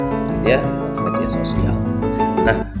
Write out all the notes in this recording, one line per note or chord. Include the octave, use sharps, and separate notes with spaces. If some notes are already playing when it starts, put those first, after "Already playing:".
Already playing: C#3 C#4 B4 B5
A3
E3
C#3 C#5 C#6
C#3
A3
A2 C#6
D#6
B3 C#5 C#6
E3
A2
A2
B3
C#4 A4 A5
A3 A4 A5
F#3 A4 A5